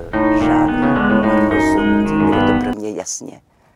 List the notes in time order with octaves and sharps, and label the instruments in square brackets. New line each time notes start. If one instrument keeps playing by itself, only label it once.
[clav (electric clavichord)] A2 [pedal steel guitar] D#4
[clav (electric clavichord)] A#2 [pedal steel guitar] D#3
[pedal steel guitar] B3
[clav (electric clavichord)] C#3
[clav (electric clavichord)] D3 [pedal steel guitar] G#3
[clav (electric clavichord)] A2
[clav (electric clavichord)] A2 [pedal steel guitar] D#4
[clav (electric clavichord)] F#2 [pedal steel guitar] D#4
[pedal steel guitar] G#3
D#3
[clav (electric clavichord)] F#2
[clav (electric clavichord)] G2 [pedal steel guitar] B3